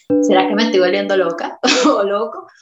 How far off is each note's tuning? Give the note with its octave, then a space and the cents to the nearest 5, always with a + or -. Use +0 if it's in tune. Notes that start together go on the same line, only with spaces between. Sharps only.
D4 +0 B4 +0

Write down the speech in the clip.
¿será que me estoy volviendo loca o loco?